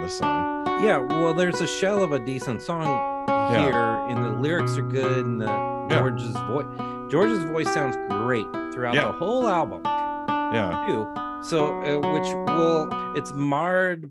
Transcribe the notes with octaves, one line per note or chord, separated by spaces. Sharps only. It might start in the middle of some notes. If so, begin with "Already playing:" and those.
Already playing: F#4
D4
F#4
F#4
B4
F#4
B4
C#4
C#4
C#4
B2
B2
B2
C#4
B2
B3
B3
E4
G4
B3
E4
B3
E4
D4
D4
D4
B3
F#3
F#3
B3
B3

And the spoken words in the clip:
this song. yeah. Well, there's a shell of a decent song Yeah. here, and the lyrics are good, and the Yeah. George's voice. George's voice sounds great throughout Yeah. the whole album Yeah, too. So, uh, which will it's marred